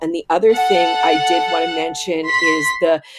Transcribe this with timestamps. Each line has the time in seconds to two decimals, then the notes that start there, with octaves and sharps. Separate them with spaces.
0.52 A4 F#5
2.26 C6 B6